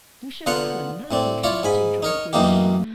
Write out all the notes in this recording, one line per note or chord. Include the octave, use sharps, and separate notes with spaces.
D3 B3 F4 F#5 A#5 C6
A2 C4 D4
E4 F4 C#5 D5
G#2 G#5 B5
D#4 A#4 C#5
B1 F#2 E3 A#3 D#4 G4